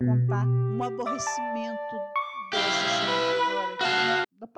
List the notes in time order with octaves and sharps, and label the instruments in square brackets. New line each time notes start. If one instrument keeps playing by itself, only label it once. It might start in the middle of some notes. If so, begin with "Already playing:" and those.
[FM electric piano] B2
[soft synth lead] G4
[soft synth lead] D5 [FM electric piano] E5 D6
[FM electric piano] A5
[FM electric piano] C#6 [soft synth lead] D6
[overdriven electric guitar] E4 G4 [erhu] F5
[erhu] B4
[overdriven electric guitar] F#4 A5 [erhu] F5